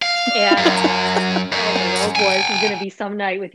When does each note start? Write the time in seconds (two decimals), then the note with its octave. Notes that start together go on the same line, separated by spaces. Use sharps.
0.02 F5
0.58 F#2
1.52 F#2
2.16 G5 G#5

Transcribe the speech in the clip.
And uh, I was like, oh boy, this is going to be some night with